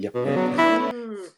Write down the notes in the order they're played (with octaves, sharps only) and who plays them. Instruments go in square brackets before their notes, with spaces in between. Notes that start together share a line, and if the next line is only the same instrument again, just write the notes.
[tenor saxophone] B2 [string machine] B3 D4
[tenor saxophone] C#3
F#3
[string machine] A3 C#4 [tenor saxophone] E4